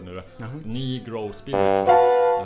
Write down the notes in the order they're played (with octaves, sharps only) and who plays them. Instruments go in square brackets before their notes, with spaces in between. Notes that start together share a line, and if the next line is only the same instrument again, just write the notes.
[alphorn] G2
[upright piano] F#4 F5 A5 [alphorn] B4